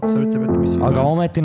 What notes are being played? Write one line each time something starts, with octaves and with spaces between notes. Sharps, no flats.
A3
F2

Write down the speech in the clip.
otsa, ütleb, et mis aga ometi